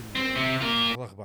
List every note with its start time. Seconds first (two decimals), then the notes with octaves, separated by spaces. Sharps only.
0.15 C4
0.36 C3
0.61 F4 A#4